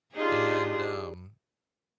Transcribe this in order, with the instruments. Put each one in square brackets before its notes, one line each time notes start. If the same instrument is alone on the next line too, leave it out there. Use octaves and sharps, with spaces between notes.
[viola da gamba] D4 G4 G#4 [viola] D#4 F4